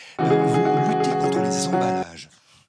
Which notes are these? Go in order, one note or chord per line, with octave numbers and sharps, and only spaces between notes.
C#3 E3 G#3 F#4
G#4
F#4
G#4
F#4
G#4
F#4
G#4
F#4
C#3 F#3 G#4
F#3 F#4
F#3 F#4